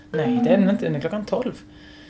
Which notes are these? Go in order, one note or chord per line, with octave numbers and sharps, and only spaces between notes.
A#4
B3
A#3
B3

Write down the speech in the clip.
Nej det är den inte, den är klockan tolv.